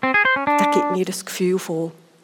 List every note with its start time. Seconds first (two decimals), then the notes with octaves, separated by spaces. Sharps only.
0.03 C4
0.14 G#4
0.25 C5
0.36 C#4
0.47 D4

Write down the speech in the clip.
der gibt mir das Gefühl von